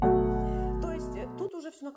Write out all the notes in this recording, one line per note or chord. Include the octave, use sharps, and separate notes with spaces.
B2 F#3 A3 F#5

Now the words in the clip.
Да? То есть э, тут уже все...